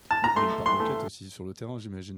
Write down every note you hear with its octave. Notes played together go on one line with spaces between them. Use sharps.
A5
A#5
A3 C6
C6
A3